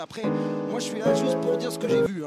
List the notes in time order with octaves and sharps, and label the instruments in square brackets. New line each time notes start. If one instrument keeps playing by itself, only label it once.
[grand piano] D#3 G#3 B3 D4
[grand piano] E3 A3 C#4 E4 G#4 [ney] C#5
[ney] C5
B4
B4
[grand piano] C3 D#3 G3 C4 [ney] A#4